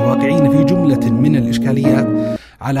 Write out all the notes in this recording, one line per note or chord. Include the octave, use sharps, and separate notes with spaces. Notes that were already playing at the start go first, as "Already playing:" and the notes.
Already playing: A#2 C#4 C#5
C4
C4
A#2
C4
A#2
A#2
A#2
G#3
A#2 D#4 D#5
A#2